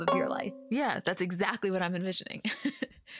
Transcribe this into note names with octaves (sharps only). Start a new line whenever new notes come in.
C4 C#5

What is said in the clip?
of your life. Yeah, that's exactly what I'm envisioning.